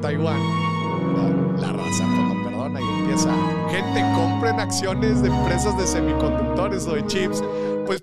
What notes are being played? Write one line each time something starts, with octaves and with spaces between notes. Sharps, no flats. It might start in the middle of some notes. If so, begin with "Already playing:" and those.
Already playing: G#2 E3 A#3
A#5 C#6
G#1 F#2 C#3 E3
G#1 G#2 F#3 B3 B5 D#6
G#1 F#2 E3 A#3 D#4 A#5 C#6
G#5 B5
G#2 F#3 C#4 F#5 A#5
C#2 B2 G#3 B3
F#5 A#5
C#2 B2 A#3 D#4 A#4 C#5
G#2 D#3 G#3
B4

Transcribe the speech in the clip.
Taiwán, ¿verdad? La raza pues no perdona y empieza. Gente, compren acciones de empresas de semiconductores o de chips, pues